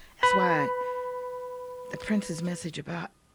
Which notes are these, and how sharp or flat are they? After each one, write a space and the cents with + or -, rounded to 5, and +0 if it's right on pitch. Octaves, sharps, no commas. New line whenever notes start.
B4 +20 B5 +0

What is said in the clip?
That's why the prince's message about